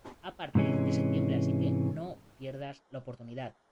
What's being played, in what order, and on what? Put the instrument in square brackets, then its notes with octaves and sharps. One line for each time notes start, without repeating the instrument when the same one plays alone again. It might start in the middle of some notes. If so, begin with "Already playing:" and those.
[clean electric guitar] G#2 C3 E3 G#3 C#4